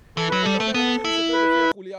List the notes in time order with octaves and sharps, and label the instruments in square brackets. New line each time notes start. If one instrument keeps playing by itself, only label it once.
[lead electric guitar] E3 [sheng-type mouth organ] A4
[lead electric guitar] F#3 [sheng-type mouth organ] B4
[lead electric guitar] G3 [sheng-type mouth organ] A4
[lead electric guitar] A3
[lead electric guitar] B3 [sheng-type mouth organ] A4
[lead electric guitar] E4
[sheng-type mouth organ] B4